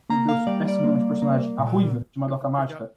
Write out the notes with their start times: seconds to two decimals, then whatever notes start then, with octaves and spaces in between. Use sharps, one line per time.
0.10 A#3 A#5
0.29 F5
0.47 G3 D5
0.68 D5
0.84 A#3
1.22 A#3
1.59 A#2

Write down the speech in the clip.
Meu Deus, sou péssimo nome de personagem. A Ruiva, de Madoka Mágica.